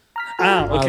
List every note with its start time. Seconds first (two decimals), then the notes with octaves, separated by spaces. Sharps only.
0.16 A#5 F6 B6
0.39 F4 F#4 A4 G#5 A#5 F6
0.59 G1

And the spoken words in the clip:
Ah, okay.